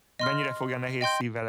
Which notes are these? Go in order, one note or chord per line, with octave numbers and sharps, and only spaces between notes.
D#5 C6 F6
D#5 G5 C6 G6